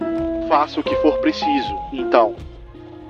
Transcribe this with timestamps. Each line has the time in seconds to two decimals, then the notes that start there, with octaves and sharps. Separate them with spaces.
0.01 E4
0.86 C5
1.42 G#5
1.98 F4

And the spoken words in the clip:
Faça o que for preciso, então.